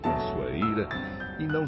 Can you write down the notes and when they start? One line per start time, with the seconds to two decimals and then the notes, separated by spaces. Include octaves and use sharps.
0.04 E2 B2 F#3 A3 A5
0.62 E6
0.91 G2 F#3 C4 A6
1.20 G6
1.49 F#6